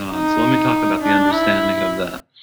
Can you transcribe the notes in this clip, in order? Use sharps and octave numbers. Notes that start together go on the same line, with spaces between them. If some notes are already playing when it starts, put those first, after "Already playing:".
D#4
D4
E4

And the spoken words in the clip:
on. So let me talk about the understanding of that.